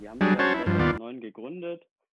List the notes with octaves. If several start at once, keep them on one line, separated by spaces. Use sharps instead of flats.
F#3 G3 D4 G#4
C#4 F#4 C5 C#5 A5
E4
G2 F3
D#2 B3 F4 D5